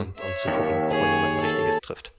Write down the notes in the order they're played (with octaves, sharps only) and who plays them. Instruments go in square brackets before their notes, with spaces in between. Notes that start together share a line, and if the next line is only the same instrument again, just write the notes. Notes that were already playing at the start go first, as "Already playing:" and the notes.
[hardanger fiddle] C#5 E5
[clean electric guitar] D#2
[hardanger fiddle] G#4 C#5
A4